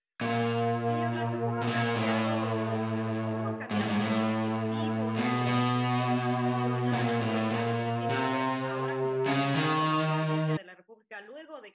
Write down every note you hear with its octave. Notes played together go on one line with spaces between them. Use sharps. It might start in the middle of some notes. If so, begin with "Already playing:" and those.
A#2
B2
A#2
A2
G#2
A2
G#2
A2
B2
B2
A#2
A2
A#2
C3
C#3
D#3